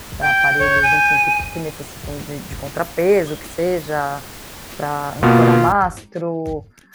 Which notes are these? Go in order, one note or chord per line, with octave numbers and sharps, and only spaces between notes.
G5 G6
C#5
G#5
B2 A#3 B3 F4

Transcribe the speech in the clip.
aparelhos, enfim, que, que necessitam de, de contrapeso, que seja para ancorar mastro,